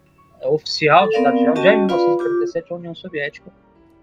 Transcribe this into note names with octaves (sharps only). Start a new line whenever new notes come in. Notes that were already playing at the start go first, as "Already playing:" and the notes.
A4
B3 C4 A#4 D5 F5
C#4 F#4 G4 D#5 G5 A5
F4 B4 D5 F5 B5
F4 G4 D6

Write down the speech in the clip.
é, oficial do Estado de Israel, já em 1947, a União Soviética